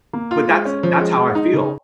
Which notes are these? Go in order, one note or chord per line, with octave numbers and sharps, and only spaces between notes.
A#3
F4
G#3
C#4
F3
G#3
G#3
D#4
C#3